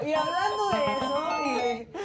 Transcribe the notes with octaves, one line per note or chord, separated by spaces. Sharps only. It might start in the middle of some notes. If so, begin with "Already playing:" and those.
C#4 C6
A3
G#3
C4
D#4
A5
G#5
F#5